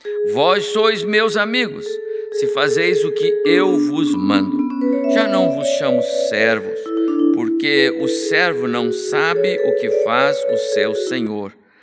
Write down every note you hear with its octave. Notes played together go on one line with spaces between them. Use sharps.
G#4
A4
G#4
A4
G#4
G#4
D4
B3
D4
C#4
B3
B3
C#4
B4
C#5
E5
E5
E5
E5
D5
C#5
D5
B4
A4
E4
E4
D4
E4
B4
A4
G#4
F#4
G#4
A4
C#5
B4
A4
A4
D5
C#5
B4
C#5
A4
G#4
F#4
E4